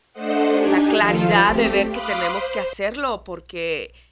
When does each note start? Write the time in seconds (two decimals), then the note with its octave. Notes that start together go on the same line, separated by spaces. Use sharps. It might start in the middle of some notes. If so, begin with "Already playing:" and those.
0.13 A3 D4 A4 C5 D#5 F#5
0.50 D4 D#4 G4 G#5
0.95 D#3 F3 F4 A4
1.40 A3 C4 G4
1.89 F5 B5 C6 D6 D#6 F#6
2.26 C5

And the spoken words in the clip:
la claridad de ver que tenemos que hacerlo, porque